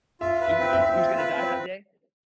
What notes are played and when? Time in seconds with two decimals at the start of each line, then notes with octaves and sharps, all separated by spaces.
0.21 F4 E5
0.41 B4
0.46 E5
0.60 C4
0.73 E5
0.79 C4
0.98 F4
1.17 B4
1.37 C4